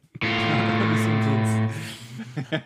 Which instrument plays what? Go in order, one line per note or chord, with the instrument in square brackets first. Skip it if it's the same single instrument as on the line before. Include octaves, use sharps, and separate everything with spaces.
[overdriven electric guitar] A2 F4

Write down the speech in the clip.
Alles umsonst.